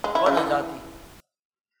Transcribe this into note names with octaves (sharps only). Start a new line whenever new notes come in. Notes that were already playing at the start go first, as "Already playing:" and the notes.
G#3
E4
C#3
E3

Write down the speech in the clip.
و نجاتی